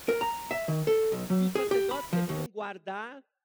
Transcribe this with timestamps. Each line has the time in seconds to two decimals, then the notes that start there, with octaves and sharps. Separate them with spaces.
0.09 A#4
0.21 A#5
0.51 E5
0.68 D#3
0.87 A4
1.12 B1
1.30 F#3
1.55 G#4
1.71 G4
1.91 B5
2.13 F3
2.29 D#2